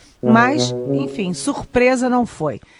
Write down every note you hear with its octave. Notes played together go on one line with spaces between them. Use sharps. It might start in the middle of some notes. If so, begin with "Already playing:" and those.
B2
B2
C#3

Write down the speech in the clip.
Mas, enfim, surpresa não foi.